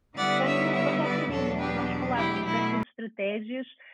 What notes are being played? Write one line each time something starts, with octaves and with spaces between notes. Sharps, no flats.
D3 G3 B3 E4 D5 F#5
C#5 E5
C#5 E5
B4 D5
E2 B2 F#3 B3 D4 A4 C#5
G4 B4
E4 G4
B2 F#3 A3 E4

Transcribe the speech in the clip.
Quando, quando há bocadinho nós falávamos destas estratégias,